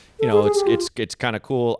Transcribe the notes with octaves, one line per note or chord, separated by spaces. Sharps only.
A4
G#4
G#4
G4
F4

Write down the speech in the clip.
you know, it's it's it's kind of cool.